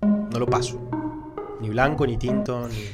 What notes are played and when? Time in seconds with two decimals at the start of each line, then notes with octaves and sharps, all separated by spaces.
0.03 G#3
0.48 B2
0.93 D#4
1.38 G#4
1.83 B3
2.28 G#3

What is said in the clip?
no lo paso. Ni blanco, ni tinto, ni...